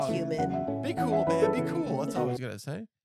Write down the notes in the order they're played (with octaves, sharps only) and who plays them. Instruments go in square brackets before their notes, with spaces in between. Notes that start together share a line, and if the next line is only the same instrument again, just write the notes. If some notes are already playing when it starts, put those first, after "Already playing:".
Already playing: [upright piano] E5
[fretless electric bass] C#3 E3 A3
[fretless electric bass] E2 C#3 F#3 [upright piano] F#5
[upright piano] E5
[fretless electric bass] A2 A3 C#4
[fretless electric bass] E2 [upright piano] F#5
[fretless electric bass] E3 C#4
[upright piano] E5
[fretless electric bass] F#2 E3 C#4 [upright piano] B4
[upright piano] A4
[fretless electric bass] C#3 E3 B3
C#3 A3 C#4
[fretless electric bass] B2 B3 [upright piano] F#4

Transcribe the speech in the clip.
kind human. Be cool, man. Be cool. That's all I was gonna say.